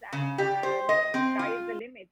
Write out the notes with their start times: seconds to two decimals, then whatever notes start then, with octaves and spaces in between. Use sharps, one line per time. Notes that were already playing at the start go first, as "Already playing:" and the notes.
0.13 C#3
0.38 G4
0.63 C5
0.89 D#5
1.14 C4
1.39 F4